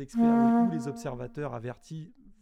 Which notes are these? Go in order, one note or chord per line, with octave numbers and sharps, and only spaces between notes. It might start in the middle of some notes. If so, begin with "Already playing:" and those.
A#3